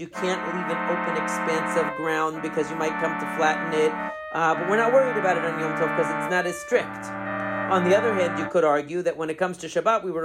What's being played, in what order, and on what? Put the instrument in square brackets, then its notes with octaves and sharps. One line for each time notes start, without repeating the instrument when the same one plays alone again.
[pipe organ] F#3 A3 D#4 C5
C5
F#3 A3 D4
D5
D#5
D#3 A3 D4 D#5
D5
D5
A2 G3 D4
D#5
D5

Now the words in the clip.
You can't leave an open expanse of ground because you might come to flatten it. Uh, but we're not worried about it on Yom Tov because it's not as strict. On the other hand, you could argue that when it comes to Shabbat, we were